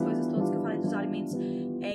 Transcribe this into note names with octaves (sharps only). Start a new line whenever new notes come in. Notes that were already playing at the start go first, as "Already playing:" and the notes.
Already playing: E3 G3 B3 D4 F4
E3 G3 B3 D4 F4
E3 G3 B3 D4 F4
E3 G3 B3 D4 F4